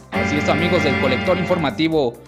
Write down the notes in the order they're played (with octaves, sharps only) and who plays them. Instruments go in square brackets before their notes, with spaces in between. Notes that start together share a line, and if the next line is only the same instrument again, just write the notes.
[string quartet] F#2 A2 G3 G4 F5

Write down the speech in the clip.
Así es amigos del colector informativo.